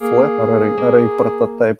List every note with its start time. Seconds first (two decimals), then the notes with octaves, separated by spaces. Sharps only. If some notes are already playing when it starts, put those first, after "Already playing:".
Already playing: A#3 G#4
0.78 A#3